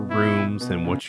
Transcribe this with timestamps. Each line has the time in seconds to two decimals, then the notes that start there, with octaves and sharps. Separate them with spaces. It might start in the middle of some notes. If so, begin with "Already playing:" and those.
Already playing: B2
0.10 E4
0.61 B2
0.84 C#3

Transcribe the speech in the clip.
rooms and what